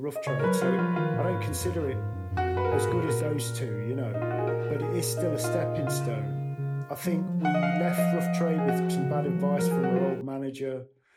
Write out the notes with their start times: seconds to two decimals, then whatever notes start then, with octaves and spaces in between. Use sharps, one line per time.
0.15 D#5
0.26 C#3 C#5
0.39 A#4
0.44 F#3 B4
0.61 F#3 F4
0.79 F3 F4
0.96 D#3 F4
1.14 A#2
1.32 G#2
1.49 F2
1.60 F2
1.67 F#2
1.90 G#2
2.13 F#2
2.31 F#2
2.37 F2 F#4
2.54 F#2 B4
2.64 A#4
2.71 G#2 G#4
2.89 A#2
3.07 A#2 A#4
4.14 D#4
4.22 F4
4.31 F#4
4.38 G#4
4.47 A#4
4.75 A#4
4.82 G#4
5.17 D#4
5.44 F4
5.52 D#4
5.80 B2
5.87 C#3 F4
6.58 C#3
7.04 F#3
7.27 F3
7.45 F#5
7.54 D#5
7.63 F5
7.97 F3 D#5
8.58 G#4
8.68 F#4
9.01 C#3
9.13 D#3
9.25 F3
9.38 F#3
9.59 F3 A#4
9.71 G#4
9.83 F#3 F#4
9.96 F4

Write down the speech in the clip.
Rough Trade, so it, I don't consider it as good as those two, you know. But it is still a stepping stone. I think we left Rough Trade with some bad advice from our old manager.